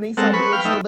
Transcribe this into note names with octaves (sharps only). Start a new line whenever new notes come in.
G#3 C4 A4 A#4 F#5
B4 B5 C#6
F5 G5 B5 F6
A3 D#4 E5 G5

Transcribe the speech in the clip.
nem sabia de toda